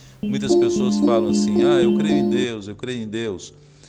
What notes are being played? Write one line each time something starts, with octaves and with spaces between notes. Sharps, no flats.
G#3
D4 F4
G#3
D4 F4
G#3
D4 F4
G#3
D4 F4